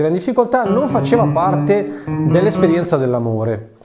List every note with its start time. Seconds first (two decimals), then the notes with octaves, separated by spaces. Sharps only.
0.66 F#3
0.90 C#3
1.14 D3
1.37 D3
2.07 D#3
2.31 E3
2.55 F#3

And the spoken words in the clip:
era in difficoltà, non faceva parte dell'esperienza dell'amore.